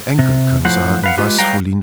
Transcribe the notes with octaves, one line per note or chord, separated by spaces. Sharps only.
C3
A2 F3 C5 F#5
B4 F5 F#5
G#3 F4 G4 B4
F#3 G3 B4 F5 G5 A#5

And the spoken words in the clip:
Enkel kann sagen, was Foulin